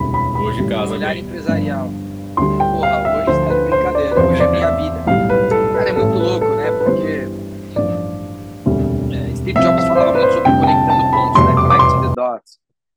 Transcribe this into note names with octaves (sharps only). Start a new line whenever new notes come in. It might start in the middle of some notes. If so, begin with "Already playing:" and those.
Already playing: E1 D2 C3 E3 G3 B5
B5
B5
A1 A2 G3
G1 G2 F3
D2 D3 G3 C6
G5
F5
E5
D2 D3 F3 C5
B4
C5
D5
B4
E2 C3 F3 C5
D5
E5
B1 A2 G3 F5
B4
A4
B4
A1 A2 G3 A4
B4
A4
B4
B4
G1 G2 E3 G3 C5
A1 G2 F3 D5
E1 D2 C3 G3
C2 C3 F3 E5
E5
C5
D5
B4
C5
F1 F2 D3 G3 G5
G5
A5
A5
B5
F1 E2 B2 G3 C6
D6
D6
C6